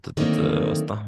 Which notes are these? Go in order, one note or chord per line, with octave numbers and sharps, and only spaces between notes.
D3 D#3 F#3 A3 A#3 C4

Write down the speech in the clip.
t- t- t- Asta,